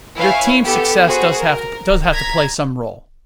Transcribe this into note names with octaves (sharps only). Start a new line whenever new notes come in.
E4 B4 C#5 F5 G#5
B3 G4 A4
F#4 G#4 B4 C5
A#4
A#5 G#6 B6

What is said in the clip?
Your team's success does have to does have to play some role.